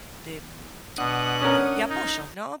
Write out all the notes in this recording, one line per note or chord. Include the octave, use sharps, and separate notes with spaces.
B2 D4 F#5 D#6 F#6
C#4 A#4
D#4